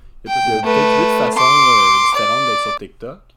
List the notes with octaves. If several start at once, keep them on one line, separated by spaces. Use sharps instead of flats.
G5
A3 B4
C6 D6
D5